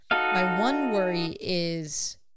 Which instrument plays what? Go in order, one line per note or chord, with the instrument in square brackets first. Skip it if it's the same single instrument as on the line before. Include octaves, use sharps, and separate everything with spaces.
[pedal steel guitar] D#4 F#4 A4 D#5 F5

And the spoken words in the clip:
My one worry is